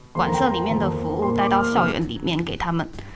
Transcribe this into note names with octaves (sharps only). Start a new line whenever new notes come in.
F2 F3 A#3 C6
A#5
G5
A#5
F2 F3 A#3
A#2 A#3 C6
D6
F6
C3 F3 A#3 F6